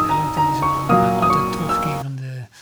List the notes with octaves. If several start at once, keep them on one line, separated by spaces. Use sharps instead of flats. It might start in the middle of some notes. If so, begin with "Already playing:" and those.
Already playing: G#2 D#6 E6
A#5
A#5
C#6
A#2 F#3 A#3 D#6
D#6
C#6
E6